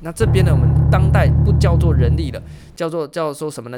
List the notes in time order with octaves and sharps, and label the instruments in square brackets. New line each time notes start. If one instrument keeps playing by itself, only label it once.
[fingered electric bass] D#2 A#2 D3 D#3